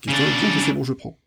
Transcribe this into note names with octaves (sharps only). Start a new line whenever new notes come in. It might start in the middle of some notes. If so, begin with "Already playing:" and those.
C#3 D4